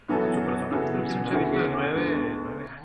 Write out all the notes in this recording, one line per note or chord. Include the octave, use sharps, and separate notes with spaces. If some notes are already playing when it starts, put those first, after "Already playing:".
F#2 E3 B3 F#4 A4
C#3 E3 B3 F#4 A4
D2 C#3 E3 B3 F#4
D2 D3 G#3 B3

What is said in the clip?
Entonces, su personaje Su creo que tiene un chavito de 9, 9 años.